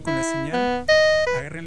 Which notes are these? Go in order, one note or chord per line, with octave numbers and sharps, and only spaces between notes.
E4
B3
D#5
B4